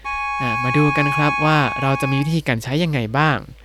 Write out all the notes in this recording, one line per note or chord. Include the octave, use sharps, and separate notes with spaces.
G#5 C#6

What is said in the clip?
มาดูกันครับว่าเราจะมีวิธีการใช้ยังไงบ้าง